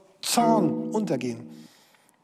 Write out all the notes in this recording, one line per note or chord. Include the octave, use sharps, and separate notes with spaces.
E3 A3 A#3 D#4 F#4 B4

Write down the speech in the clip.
Zorn untergehen.